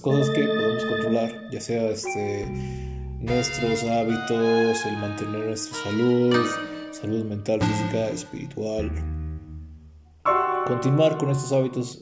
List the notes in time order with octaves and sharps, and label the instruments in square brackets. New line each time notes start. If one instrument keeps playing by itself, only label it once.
[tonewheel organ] A3 D#5 A6
[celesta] F#4 G5 D7
[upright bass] C2 A#3
[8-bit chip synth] C#3 [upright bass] B3 [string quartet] F5
[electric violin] D#5 F#5
F4 G#5
D#4
A#4 B5
[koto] D#4 D5
[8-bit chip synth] A2 F3 D4
[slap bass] D#2
[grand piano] F#4 G4 D5 C6 C#6 E6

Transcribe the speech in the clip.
cosas que podemos controlar, ya sea este nuestros hábitos, el mantener nuestra salud, salud mental, física, espiritual. Continuar con estos hábitos